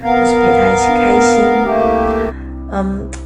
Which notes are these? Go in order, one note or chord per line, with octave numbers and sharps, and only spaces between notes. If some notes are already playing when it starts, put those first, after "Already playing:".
B3 A#4 F5
A3 A#3 G4